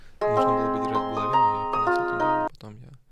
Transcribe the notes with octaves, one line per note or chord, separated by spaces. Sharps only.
G#3
C4
C6
D#6
A#5
D#6
F4
D#4